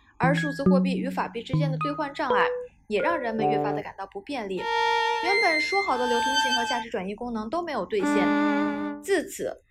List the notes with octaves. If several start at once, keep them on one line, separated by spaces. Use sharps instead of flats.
E3
G#6
F#3
D#3
D#6
B4
C5 D5
D3 G4 F#5
A#4 A5
C7
A5 G6
G#3 D4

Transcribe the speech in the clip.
而数字货币与法币之间的兑换障碍，也让人们越发的感到不便利。原本说好的流通性和价值转移功能都没有兑现，自此，